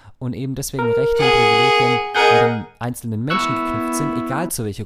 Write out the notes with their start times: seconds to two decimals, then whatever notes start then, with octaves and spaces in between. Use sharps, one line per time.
0.79 A#4
1.17 G#4 F#5
2.15 G#4 A#4 D#5 F#5 G6
3.30 B3 E4 C#6 E6 F#6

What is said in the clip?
und eben deswegen Rechte und Privilegien an den einzelnen Menschen geknüpft sind, egal zu welcher